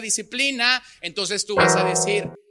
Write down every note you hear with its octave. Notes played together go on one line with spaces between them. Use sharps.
E3 F#3 A#4 C5